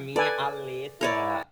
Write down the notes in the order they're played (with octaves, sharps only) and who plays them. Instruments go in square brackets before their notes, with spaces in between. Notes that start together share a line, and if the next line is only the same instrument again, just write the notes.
[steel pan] A4 B4 G#5 [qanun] D5
[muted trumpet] E4 [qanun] A#4 C#5 D5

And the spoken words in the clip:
mim. a letra,